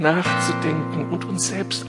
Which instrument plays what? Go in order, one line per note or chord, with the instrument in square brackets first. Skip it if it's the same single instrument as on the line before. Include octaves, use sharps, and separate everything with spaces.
[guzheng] A#2 F3 C4 B4 B5